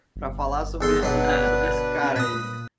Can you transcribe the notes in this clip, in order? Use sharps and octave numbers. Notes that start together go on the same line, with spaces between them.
G1
E2 A4 C6
B2 F#3 D4 B4
A#2 B4 D#6